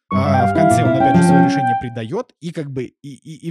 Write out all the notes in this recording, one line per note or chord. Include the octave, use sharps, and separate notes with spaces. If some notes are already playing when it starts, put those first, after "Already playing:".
G2 C#6
G2 E5
G5
G3 F5
E4
A#2
E4
C#4 G5
F3
C#4